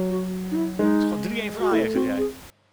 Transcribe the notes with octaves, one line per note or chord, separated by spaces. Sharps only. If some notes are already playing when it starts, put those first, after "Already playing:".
Already playing: F#3
F#4
D#4
E4
G#3 D#4
F#4
A3 E4
C4 F#4
G#4